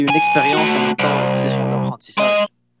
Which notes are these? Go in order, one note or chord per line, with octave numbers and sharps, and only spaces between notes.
B1 G#5
A3 F#4
C2
G#3 D#5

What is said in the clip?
une expérience en même temps, une session d'apprentissage?